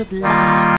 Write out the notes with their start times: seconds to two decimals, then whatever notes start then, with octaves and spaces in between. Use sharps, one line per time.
0.22 D#3 G3 A#3 F4